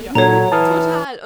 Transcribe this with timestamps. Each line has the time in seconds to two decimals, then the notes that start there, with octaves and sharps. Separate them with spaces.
0.15 A#2 F#3 A4 C#5 A#5 G#6
0.52 E3 A5 D#6 F6